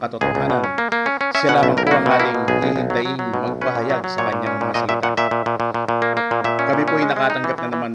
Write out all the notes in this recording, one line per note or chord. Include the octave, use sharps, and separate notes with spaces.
C#2 G#4
C#2
B2
C#4
A#3
A#3
C#4
C#4
C#4 E5
B2 F#5
B1 E5
B1 A#4
E4
A#3 F#4
B2
F#4
A#3 E4
B2
B1 G#4
B1
B1
F#3
F#3
F#3
B2
B1
C#4 B4
A#2
F#3
F#3
A#2 C#5
A#2
C#4
A#2
A#2 D#5
A#2 E5
A#2 F#5
A#2 E5
A#2
A#2
A#2
A#2
A#2
A#3
A#3
A#2
A#2 E5
C#4
A#2
C#4
G#3
G#3
D#4
E3
E3
E3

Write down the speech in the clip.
katotohanan, siya lamang po ang ating hihintayin magpahayag sa kanyang mga salita. Kami po ay nakatanggap na naman